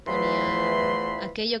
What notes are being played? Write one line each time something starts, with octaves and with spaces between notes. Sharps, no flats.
E2 E3 F3 A3 B5 C6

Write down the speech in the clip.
ponía aquello